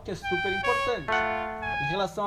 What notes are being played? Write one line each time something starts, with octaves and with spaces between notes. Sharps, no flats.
G5
C#5
A3 F4 F#5
G#5